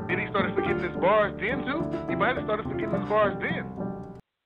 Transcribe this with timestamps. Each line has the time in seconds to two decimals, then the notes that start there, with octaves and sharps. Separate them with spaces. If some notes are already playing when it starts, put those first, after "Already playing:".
Already playing: A2 G3
0.09 B1
0.38 A2 G3
0.58 G4
0.66 D2 F4
0.95 D3 G3
1.23 D2
1.51 D3 G3
1.73 D4
1.80 D2 E4
1.93 E4
2.08 C3 F3 E4
2.22 D4
2.36 D2 D4
2.65 C3 F3
2.73 F4
2.82 E4
2.92 C2 D4
3.22 B2 G3
3.50 C2
3.77 B2 G3